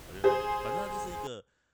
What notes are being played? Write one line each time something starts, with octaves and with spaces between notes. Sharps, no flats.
G#4 C5